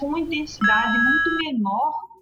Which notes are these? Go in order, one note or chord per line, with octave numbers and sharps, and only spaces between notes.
E6 G#6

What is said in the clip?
com uma intensidade muito menor